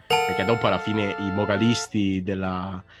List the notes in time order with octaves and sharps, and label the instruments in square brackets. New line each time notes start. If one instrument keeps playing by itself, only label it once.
[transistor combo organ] A4 F5 [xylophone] A#4 A5 [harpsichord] F#5